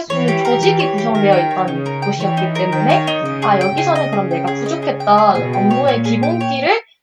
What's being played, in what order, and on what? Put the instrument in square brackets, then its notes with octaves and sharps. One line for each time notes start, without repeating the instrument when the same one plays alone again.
[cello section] E3 [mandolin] C#5
[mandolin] G4
A#4
[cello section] E3 [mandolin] G4
[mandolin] C#5
G4
[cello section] D#3 [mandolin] A#4
[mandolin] G5
C#5
[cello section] C#3 [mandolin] D#4
[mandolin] A#4
G5
[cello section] E3 [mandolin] C#5
[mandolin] D#4
A#4
[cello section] D#3 [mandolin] G5
[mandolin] C#5
D#4
[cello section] C#3 [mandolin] D#5
[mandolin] G#4
G5
[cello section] C#3 [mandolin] G#4
[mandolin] D#5
G#4
G5
G#4
D#5
G#4
G5
G#4
[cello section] B2 [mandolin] G#4
[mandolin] G5
C#5
[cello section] A#2 [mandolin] C#4
[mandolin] G#4
G5
C#5